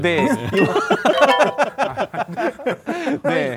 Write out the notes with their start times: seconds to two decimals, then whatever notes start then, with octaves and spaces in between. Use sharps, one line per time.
0.18 A#5
0.57 A4 A#6 F7
1.13 C5 E5 F5 C#6
1.28 B4 G5 B5 A6 G7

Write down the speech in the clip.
네. 이번- 네.